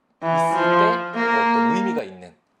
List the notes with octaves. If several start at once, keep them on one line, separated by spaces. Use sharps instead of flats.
E3
F3
A#3